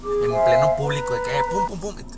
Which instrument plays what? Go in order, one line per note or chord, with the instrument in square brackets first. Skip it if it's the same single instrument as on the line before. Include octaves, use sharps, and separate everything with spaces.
[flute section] G#4 D6
C5 E5 F5 G#5
B4 A#5